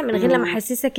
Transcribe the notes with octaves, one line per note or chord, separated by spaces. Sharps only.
F#3
F3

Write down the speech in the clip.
من غير لما أحسسك